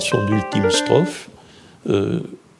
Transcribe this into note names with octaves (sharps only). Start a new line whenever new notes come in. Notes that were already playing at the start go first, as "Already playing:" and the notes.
Already playing: D5
C5
G4
D4
A#4
D4 C5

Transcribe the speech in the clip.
son ultime strophe, euh,